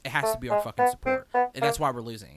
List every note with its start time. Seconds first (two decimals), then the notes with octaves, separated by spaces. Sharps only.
0.23 A3
0.50 G#3
0.79 B3
1.06 C4
1.34 B3
1.62 A#3